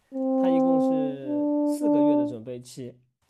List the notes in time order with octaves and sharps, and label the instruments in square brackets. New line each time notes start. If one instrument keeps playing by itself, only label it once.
[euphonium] C4
D4
D4